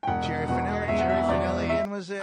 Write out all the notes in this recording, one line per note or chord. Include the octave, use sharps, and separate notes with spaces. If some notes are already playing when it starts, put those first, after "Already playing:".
G5
E1 F#5
E2 B2 F#5
E1 E5
F#5
E5
E2 B2 D5
E5